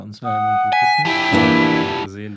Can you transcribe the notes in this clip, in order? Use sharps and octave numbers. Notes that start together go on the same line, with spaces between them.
F#5 D#6
G#5 B6
F3 E4 G4
E3 A#3 D4